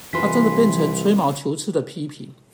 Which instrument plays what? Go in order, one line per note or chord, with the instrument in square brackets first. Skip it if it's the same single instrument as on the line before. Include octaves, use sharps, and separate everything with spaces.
[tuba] C2 [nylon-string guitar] E3 F4 B4 [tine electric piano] C6 B6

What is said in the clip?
他真的变成吹毛求疵的批评，